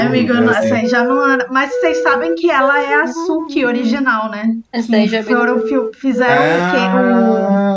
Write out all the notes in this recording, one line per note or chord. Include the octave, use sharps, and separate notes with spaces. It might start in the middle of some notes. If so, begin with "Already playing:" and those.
A4
A4
C#5
B4
B4
C#5
B4
A4
B3
E4
F#4
E4
C#4
A4
B4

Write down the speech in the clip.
Ai, amigo, né, assim. essa aí já não era. Mas vocês sabem que ela é a Suki original, né? Esse daí já é Foram, fi- fizeram Ah.